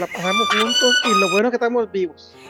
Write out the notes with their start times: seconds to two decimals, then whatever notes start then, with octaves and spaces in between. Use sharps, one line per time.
0.24 D6
0.66 F#6
1.04 D#6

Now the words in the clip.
la pasamos juntos y lo bueno es que estamos vivos.